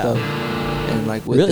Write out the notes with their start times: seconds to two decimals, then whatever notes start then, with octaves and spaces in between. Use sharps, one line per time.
0.15 A#2 D3